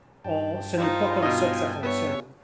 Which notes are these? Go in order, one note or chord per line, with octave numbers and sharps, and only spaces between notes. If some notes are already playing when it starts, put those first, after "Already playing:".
G2 G5 A5
D#4 F4 C5
B2 D#4 D#5 G#5
B3 C#5 E5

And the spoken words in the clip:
on, ce n'est pas comme ça que ça fonctionne.